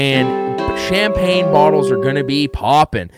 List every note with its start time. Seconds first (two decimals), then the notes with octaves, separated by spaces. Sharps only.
0.12 G3 C4 A4
0.58 E4 C5 C#5
1.15 E3 F3
1.31 G3 F4 G4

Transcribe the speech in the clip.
And champagne bottles are going to be popping.